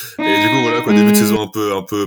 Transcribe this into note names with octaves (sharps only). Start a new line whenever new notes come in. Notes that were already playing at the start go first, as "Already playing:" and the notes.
D#4
G#3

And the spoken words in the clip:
Et du coup, voilà quoi, début de saison un peu, un peu.